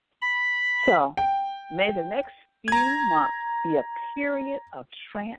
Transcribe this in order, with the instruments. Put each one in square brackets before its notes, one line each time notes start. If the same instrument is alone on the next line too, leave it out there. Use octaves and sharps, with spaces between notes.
[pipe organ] B5
[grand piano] G5
[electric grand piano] A#5 G#6